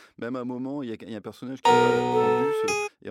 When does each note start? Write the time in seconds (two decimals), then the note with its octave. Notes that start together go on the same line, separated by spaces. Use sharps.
1.65 B1 B3 A#4 A#5
2.12 A4
2.68 G#4